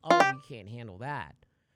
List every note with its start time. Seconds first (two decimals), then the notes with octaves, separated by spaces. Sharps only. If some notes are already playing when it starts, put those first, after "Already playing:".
0.10 F4
0.20 G4